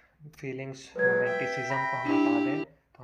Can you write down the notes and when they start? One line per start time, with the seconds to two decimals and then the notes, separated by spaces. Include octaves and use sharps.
0.96 F#3 G#3 B4 G#6
1.25 E5 G5
1.70 B5 A#6
2.05 D4 E4 G4